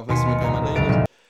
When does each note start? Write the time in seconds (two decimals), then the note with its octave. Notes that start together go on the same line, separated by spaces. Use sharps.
0.09 D#2 B2 G#5 C6 B6 C#7
0.25 B3 A#4 C#7
0.41 C2 A#2 A#5
0.64 A4
0.76 F#1 C#2 F5 A6 D7
0.89 F1 D2 A#2 F#3